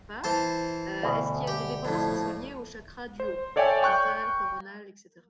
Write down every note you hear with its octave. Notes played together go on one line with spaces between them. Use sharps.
E3 C5 A5
D2 B2
G4
F2 A2
C5
A4 C#5 D5 E5 G5 G#5
G5 C#6 F#6 G6